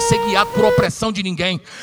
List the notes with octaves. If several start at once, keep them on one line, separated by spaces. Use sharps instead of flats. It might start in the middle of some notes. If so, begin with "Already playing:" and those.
Already playing: A#4
B4